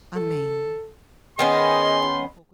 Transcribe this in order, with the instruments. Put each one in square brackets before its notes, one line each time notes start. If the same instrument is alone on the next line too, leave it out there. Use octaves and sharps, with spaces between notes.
[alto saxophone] A4
[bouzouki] D#3 B3 C#4 [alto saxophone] G#4 [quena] D#5 [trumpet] C6